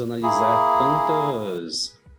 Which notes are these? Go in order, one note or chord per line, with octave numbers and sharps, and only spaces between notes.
A#3 E4 G#4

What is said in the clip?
analisar tantas,